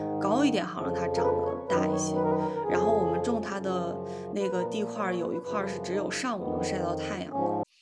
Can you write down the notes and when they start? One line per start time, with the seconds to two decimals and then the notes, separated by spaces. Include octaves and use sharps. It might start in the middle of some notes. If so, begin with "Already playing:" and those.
Already playing: G#2 D#3
0.76 F2 C#3 F3
1.16 A#4
1.23 B4
1.46 C#5
1.69 F#2 D#3 B4
1.93 C#5
2.16 B4
2.24 A#4
2.30 B4
2.40 A#4
2.55 A#4
2.63 F2 C#3 F3 G#4
3.57 F#2 C#3 F3
4.40 B4
4.50 A#2 F3 A#4
4.98 C#5
5.10 C#5
5.20 B4
5.33 B4
5.45 F#2 C#3 F3 B4
5.92 D#4
6.38 F2 D#3 B3
7.32 G#2 F3 C#4